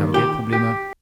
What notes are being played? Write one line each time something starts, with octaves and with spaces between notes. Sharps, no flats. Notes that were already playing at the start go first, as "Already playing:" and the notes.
Already playing: D#2 D#3
G4
G4